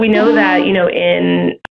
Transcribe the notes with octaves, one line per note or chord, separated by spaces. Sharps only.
F4
B3
D4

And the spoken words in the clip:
We know that you know in